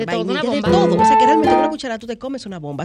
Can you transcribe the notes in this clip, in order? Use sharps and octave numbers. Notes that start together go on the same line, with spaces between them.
F3 G#3 B4
A3 A5
D#4 F4 G5